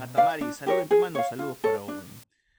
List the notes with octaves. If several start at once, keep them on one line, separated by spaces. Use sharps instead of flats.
B4 D5 F5
D4
G4 A#4 C#5
G#4
C#5 F5
F4
A4 C#5
D4